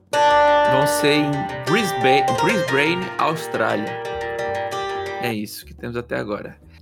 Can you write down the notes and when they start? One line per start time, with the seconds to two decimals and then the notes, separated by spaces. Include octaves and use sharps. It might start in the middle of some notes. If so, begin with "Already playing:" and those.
0.13 A#2 D4
0.31 G3
0.47 A#2
0.65 G3
0.82 A#2
0.99 G3
1.15 C3
1.33 G3
1.49 C3
1.66 G3 G4
1.84 C3
2.01 G3
2.18 C3
2.28 C5
2.35 F3 A#4
2.49 C3 C5
2.68 F3 A#4
2.86 C3
3.02 F3
3.19 A#2
3.37 G3
3.54 A#2
3.70 G3
3.87 A#2
4.05 G3
4.21 A#2
4.39 G3
4.55 A#2
4.71 G3 G4
4.89 A#2
5.06 G3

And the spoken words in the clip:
vão ser em Brisbane, Brisbane, Austrália. É isso que temos até agora.